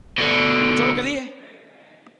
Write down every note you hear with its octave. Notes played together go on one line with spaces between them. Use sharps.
B2 D3